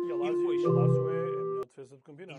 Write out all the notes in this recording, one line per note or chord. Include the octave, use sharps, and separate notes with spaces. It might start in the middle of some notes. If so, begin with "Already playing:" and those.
Already playing: F4
C3 E3 G4